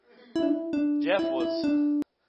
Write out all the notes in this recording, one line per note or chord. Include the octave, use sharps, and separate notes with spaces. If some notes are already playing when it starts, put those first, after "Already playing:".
E4
D4
E4
D4
E4
E4
D4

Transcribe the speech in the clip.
Jeff was